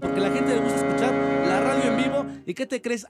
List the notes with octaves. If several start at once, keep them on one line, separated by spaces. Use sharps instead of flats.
E2 C#3 G#3 C#4